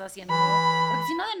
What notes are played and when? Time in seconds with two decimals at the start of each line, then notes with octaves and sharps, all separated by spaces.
0.30 E3 B5